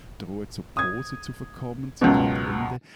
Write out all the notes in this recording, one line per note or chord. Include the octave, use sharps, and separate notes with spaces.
D#6 G#6
C#2 F#2 B2